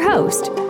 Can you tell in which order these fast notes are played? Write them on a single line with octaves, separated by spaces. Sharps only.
G#4 C#4 A#4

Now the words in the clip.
host,